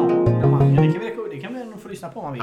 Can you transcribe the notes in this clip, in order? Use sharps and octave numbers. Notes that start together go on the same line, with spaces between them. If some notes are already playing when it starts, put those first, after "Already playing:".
Already playing: F3 A#3 C4 F4
G#3
A#2 F3
C#3 F3
C#3 F3
D#3 A#4